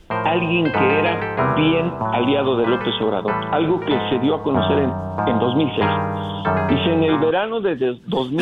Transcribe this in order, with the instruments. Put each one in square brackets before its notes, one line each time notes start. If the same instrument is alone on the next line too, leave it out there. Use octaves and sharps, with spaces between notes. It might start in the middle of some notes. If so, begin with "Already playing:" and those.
[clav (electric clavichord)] A2 F3 A#4 C5
C5
G#2 F3 A4 B4
G4 A4
G#4 A#4
G4 A4
E2 C3 E3 G3 G#4 A#4
A2 F#3
A#2 G3 B4
C5
A4 B4
A2 E3 G3 A4 B4
A#4
G#2 F3 A4 B4
F#2 D#3 G3
G#2 F3
G2 D#3 G3 G#4 A#4
F#2 D#3 G3 A4
G#4
G4 A4
A#2 G3 F#4 G#4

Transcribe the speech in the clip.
alguien que era bien aliado de López Obrador, algo que se dio a conocer en, en 2006. Dice, en el verano de de 2006...